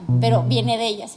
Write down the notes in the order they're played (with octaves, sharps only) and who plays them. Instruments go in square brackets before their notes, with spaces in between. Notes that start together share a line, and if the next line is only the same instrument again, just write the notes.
[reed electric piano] B2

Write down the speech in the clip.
pero viene de ellas.